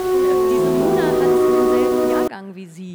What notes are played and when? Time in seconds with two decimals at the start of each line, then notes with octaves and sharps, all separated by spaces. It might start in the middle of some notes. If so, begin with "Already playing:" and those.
Already playing: F#4
0.14 C4
0.36 A3
0.58 E3
0.80 B3 G4
1.02 D#4
1.14 F#4
1.25 D#4
1.48 B3
1.70 B3
1.92 D#4